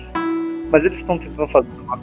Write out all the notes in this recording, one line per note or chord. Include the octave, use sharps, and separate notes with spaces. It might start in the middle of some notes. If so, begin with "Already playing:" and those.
E4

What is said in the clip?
Mas eles estão tentando fazer um